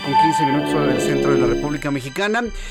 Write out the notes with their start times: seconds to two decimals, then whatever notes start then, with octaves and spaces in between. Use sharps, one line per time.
0.13 A5
0.51 D2
0.95 C#2